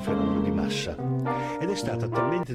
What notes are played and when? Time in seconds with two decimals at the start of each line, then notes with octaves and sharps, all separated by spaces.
0.07 C#3 G#3 A#3 A4
0.98 C3 B3
1.25 D4 A#4 D5 F5
1.83 A#2
2.12 E4 F4 G4 A#4 D5